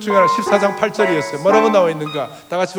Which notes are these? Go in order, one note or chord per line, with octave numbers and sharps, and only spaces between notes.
A#4 F#5 C6
F#4 G#4 G5 B5
C#5 E5 F#5 A#5 B5
D4 C5 E5 G5 A5 C#6
D#6